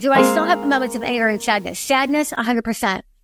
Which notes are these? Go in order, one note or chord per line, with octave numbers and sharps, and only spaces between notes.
G#3 A#3 C4 G#4